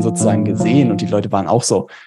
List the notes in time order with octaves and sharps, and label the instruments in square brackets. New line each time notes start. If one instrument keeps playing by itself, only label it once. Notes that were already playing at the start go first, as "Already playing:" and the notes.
Already playing: [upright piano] F3
A2
F3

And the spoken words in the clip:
sozusagen gesehen und die Leute waren auch so,